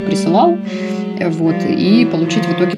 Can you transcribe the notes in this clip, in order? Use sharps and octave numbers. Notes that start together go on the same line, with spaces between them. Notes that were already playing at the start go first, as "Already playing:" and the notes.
Already playing: G3 A3
F#3 G#3
F3 G3
E3 F#3
D#3 F3